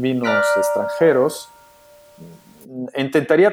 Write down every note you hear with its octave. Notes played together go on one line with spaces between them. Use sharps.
D5 A#5 F6 F#6 B6 D7